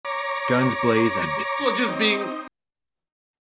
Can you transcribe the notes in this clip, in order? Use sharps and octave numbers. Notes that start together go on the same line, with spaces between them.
C#5 A#5 D6
C4 D#4